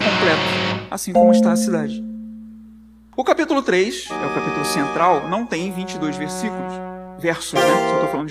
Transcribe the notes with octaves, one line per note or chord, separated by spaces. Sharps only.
G#2 F#3
A3 C5 F5
D#2 F#3 D#5 G#5 D6
F#3
E3 A#3 F4 G4 C5 F5